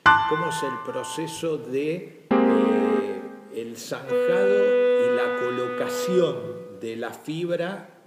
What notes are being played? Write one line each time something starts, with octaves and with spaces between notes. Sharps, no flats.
A5 C6 D6 F#6
G#3 A#3 C4 G4 G#4
B3 B4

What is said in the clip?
cómo es el proceso de eh, el zanjado y la colocación de la fibra